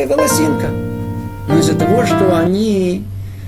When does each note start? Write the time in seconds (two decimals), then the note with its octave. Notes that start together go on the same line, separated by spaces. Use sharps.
0.18 C5
0.30 A2 F3 A#3 D4 A#4
1.50 A2 E3 G3 D4 G4
1.80 F4
2.10 E4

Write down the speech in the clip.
волосинка. Но из-за того, что они